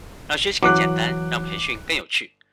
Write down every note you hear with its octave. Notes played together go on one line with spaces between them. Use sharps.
E3 F#3 D6 F#6